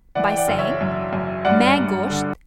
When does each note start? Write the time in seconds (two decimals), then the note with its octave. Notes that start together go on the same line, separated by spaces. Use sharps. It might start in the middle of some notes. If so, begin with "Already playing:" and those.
0.15 E3 D5 F#5
0.30 G5
0.37 D5 F#5
0.48 F#1
0.59 C#5 E5
0.81 F#2
1.13 F#2
1.45 G2 D5 F#5
1.78 G2
2.10 D3